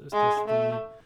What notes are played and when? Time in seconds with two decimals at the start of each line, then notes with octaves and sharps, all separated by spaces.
0.12 G#3
0.47 A3